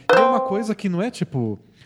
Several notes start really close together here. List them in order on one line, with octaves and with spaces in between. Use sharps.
B4 C5 C4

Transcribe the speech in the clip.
E é uma coisa que não é tipo.